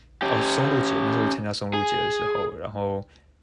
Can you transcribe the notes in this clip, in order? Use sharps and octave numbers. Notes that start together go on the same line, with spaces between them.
C#4 G4
G#4